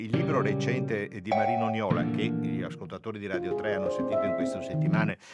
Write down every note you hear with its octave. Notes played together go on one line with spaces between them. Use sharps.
A#2 C#3 F#3 G3 A#3
C#5 E5 F#5 G5
A#2 D3 E3 F3 A3 A#3
F4
G#4
D5
C5
C4
E5
C4
C4
C4
D#3
F3